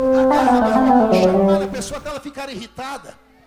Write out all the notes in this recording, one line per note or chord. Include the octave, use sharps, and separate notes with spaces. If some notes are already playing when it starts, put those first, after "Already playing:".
Already playing: C4
D4
C4
B3
A3
C4
B3
A3
F#3
F#3
G3